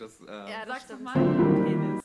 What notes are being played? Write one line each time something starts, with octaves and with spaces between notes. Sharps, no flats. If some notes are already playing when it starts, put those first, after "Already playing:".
A#2 D3 F#3 A3 C4
D#3 F#3 G3 A#3